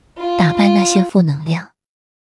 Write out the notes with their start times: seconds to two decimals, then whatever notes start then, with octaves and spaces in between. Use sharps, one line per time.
0.18 F4
0.56 F4